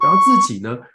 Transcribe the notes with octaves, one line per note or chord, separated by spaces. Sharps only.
C#6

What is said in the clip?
然后自己呢，